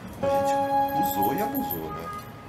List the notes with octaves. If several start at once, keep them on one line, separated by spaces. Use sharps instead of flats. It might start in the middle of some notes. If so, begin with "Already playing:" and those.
C#4 G#5